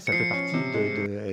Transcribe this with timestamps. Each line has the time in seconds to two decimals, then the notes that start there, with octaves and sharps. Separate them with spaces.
0.07 C#7
0.12 F3 C7
0.33 C#4
0.54 C3
0.74 G#3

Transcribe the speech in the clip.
ça fait partie de, de,